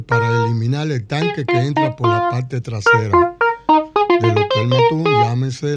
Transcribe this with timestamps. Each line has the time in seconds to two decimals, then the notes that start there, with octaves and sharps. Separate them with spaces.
0.11 A#4
1.21 G#4
1.48 F4
1.76 D#4
2.04 F4
2.86 A#4
3.13 F4
3.41 A#4
3.69 D#4
3.96 G#4
4.10 F4
4.24 F4
4.36 G#4
4.50 C5
4.71 C5
4.79 A#4
5.05 G#4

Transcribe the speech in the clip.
para eliminar el tanque que entra por la parte trasera del Hotel Matún, llámese